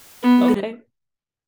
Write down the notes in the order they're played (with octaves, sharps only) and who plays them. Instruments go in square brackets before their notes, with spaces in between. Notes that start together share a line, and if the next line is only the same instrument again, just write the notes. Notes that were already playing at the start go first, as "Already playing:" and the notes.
[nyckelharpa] B3